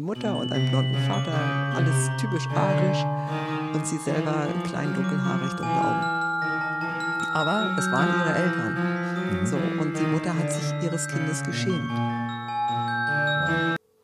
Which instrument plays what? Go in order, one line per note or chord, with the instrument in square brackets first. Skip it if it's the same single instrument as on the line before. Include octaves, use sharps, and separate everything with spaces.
[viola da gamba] B2 [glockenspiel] F#7
[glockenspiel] F#7
[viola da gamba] C3 [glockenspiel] B6
[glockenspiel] F#7
[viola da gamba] C#3 [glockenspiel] B6
[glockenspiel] D6
[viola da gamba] C#3 [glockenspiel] G6
[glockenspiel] B6
[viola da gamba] C3 [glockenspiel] C#6
[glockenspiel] A#5
C#6
C#6
[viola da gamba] D3 [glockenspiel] G#5
[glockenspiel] C6
G#5
C6
[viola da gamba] D#3 [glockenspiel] D6
[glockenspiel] D6
C7
D6
[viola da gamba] E3 [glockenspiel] F7
[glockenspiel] F7
[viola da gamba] F3 [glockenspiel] D6
[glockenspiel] G6
[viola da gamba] F#3 [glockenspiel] F6
[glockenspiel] D6
[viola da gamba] F3 [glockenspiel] D6
[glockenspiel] D6
[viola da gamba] E3 [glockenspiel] G#5
[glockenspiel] F6
F6
F6
[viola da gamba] D#3 [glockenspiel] A#6
[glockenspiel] A5
[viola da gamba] E3 [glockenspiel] A5
[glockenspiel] F6
E6
E6
[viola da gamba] F#3 [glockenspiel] E6
[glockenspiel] G6
[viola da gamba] F3 [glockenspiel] D#6
[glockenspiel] G6
[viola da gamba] E3 [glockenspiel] A#6
[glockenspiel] G6
[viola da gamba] F3 [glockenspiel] G#6
[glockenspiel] B6
[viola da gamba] F#3 [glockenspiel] D#6
[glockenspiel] B6
[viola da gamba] E3 [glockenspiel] C7
[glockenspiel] C7
[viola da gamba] D#3 [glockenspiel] C7
[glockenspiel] C7
[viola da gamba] D3 [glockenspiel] B6
[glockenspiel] E6
B6
G6
[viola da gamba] C#3 [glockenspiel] C#7
[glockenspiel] C#7
[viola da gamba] A#2 [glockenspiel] C#7
[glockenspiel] C#6
[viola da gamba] A#2 [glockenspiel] G#5
[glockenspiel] A6
E6
G#5
[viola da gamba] A#2 [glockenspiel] E6
[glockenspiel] G6
[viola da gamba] D3 [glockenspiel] G6
[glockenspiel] E6
[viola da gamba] E3 [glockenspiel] E6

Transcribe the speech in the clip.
Mutter und einen blonden Vater, alles typisch arisch und sie selber klein, dunkelhaarig, dunkle Augen. Aber es waren ihre Eltern. Mhm. So, und die Mutter hat sich ihres Kindes geschämt. Wow.